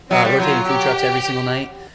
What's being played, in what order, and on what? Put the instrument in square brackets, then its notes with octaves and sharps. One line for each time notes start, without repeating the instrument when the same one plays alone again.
[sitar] F#3 [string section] C4
[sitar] G3
[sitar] F#3 [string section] F4
[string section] G4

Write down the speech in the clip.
uh, rotating food trucks every single night.